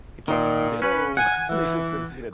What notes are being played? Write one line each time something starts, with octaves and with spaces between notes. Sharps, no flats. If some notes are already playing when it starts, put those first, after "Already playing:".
A#2 D#3
C#4 B4
F#5 G#5
E3